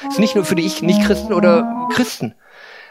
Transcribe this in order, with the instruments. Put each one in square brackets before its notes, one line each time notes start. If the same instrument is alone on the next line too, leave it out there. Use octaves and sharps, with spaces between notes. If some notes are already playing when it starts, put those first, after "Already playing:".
[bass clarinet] C#4
C5
D#4
D#4
G#3
C#2
A3
G#3
A#3
B3
A4